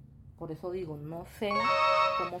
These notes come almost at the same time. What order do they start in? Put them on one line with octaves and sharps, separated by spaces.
C#6 C#5 A#5 E6 D#5